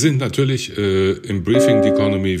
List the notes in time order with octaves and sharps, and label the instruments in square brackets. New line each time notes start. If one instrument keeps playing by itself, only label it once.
[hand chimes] C#4 G4 D5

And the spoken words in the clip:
sind natürlich äh, im Briefing the Economy